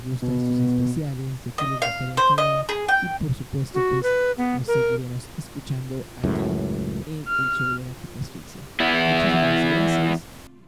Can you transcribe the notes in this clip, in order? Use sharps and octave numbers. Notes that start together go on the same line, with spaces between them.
B2
D#5
F5
C5
D#5
G#4
G5
F#4
B4
B3
A#4
C#2 F#2 A2
F6
E2 B3 E4